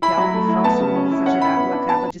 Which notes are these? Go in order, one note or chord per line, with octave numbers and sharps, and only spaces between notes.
E4 B5
F#3
A3
E4
B3 A5
C#3
C#4
E4
C#4 F#5
E4 B5
B3
D4
B3 A5